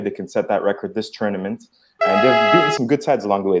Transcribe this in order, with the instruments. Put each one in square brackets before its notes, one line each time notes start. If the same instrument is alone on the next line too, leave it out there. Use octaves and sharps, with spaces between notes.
[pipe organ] G#4 [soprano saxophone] E5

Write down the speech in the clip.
They can set that record this tournament. And they've beaten some good sides along the way.